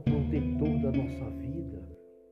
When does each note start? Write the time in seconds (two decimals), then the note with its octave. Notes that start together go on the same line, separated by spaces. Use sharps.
0.06 D#2 C#3 A#3
0.35 B3
0.65 A#3
0.94 C#4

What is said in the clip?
protetor da nossa vida,